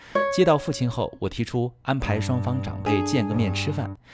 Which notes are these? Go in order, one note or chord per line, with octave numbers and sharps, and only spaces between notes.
C#5
G2
D4 G#4
G2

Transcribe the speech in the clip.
接到父亲后，我提出安排双方长辈见个面吃饭，